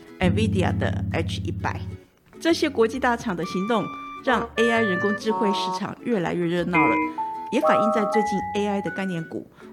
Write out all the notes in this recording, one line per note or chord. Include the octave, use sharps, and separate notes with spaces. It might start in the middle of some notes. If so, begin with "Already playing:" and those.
F2 G#2
D6
A#3
D5
F#3
D#4 A#4 B5 C7 D7 D#7
A5
D#5 G5 C#6 D#6 E6
G#5 B6
F#6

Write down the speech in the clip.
NVIDIA 的 H 一百。这些国际大厂的行动，让 AI 人工智慧市场越来越热闹了，也反映在最近 AI 的概念股，